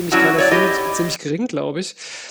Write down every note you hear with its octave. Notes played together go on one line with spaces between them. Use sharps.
F#3 C#4 D4 E4 F#4
C#5 D5
E4 G4 D#5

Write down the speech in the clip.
und mich keiner findet, ziemlich gering, glaube ich.